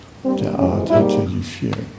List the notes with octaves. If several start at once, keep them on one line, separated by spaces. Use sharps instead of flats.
G2 G3 A#3 C4
F2 C3 E3 G#3 C#4
G#2 G3 A#3 E4